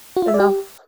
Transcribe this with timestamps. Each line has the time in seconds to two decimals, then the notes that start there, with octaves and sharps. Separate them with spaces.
0.17 F#4
0.22 F4
0.28 E5
0.34 D5
0.40 G4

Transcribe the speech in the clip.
enough